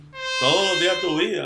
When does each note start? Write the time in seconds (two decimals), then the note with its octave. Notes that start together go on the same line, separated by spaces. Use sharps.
0.15 C5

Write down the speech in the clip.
todos los días de tu vida.